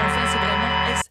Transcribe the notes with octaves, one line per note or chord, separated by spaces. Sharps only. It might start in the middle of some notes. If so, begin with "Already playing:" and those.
Already playing: D#2 D3 F#3
B5